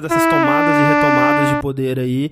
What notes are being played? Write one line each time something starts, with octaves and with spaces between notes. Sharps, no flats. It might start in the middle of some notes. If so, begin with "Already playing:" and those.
E4
D4